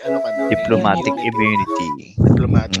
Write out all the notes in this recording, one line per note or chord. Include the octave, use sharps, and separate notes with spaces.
C#4 G#4 B4 E5
C#4 G#4 B4
C#4 E4 C#5
G#5
C#4 E4 C#5 B5
G#5
E4 G#4 C#5 B5
C#6
B5
E4 G#4 C#5 C#6
B5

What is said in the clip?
ano ka na. may Diplomatic immunity. immunity. Diplomatic